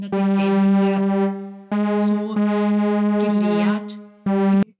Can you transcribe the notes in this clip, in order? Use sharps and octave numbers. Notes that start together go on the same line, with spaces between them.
G3
G#3
G#3
G3